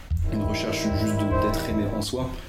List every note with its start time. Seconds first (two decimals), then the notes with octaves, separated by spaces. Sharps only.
0.22 D#3 G3 C4 E4
1.32 C5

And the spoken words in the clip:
une recherche juste d'être aimé en soi,